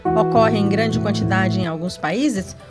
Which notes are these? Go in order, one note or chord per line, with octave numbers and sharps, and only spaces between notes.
E3 F#4
A2
E3
A2
A2